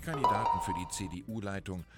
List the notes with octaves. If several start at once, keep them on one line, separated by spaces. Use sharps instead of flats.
G#4
B5
G5
A#5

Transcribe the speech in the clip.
Kandidaten für die CDU-Leitung,